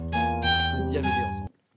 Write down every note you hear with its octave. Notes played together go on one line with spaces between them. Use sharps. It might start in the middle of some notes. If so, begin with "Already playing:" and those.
Already playing: E2
E3 A#3 F4 G#5
E2 G5
C3
G3
G2 G#5